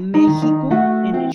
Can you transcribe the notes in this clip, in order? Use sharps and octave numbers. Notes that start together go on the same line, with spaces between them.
D#4
D#3
D#4
A3 F#4
C4